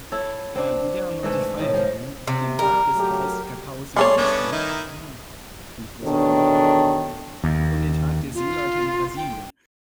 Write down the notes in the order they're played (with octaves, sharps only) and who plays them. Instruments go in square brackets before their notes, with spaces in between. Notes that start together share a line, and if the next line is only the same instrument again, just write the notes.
[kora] E4 A4 C#5
C4 D4
G#2 E3 A3
A2 D#3
F3 G#3
[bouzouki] C3
[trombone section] G3 [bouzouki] A#4
[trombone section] F#3 A3 G4
[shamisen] G3 A3 C#5 [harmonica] G#4 D5 C6
[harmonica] B3 C#4 D4
D#3 D#4 E4
[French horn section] E2 B2 D#3 D4 A4 C#5
[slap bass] D#2
[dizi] F4
G5